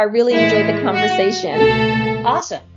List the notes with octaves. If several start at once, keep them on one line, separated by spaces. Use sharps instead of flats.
A2 E3 G#3 E4
F#4
C#2 B2 A3 A4